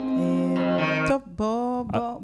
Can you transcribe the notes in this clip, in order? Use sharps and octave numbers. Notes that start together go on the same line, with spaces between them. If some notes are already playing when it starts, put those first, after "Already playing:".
Already playing: G#2 C4
F2
D#3